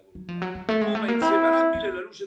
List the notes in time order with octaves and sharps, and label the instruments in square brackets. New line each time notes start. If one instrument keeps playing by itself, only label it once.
[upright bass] F#3
F3
F#3
F#3
A3
G#3
A3
A#3
[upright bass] C4 [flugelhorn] E4
[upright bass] B3